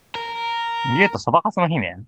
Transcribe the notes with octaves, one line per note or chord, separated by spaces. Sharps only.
A#4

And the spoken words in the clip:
竜とそばかすの姫？